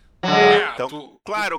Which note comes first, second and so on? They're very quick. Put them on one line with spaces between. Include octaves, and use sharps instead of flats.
F#3 D3 G#3